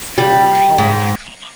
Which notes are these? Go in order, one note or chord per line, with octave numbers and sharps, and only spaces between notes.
G3
G#2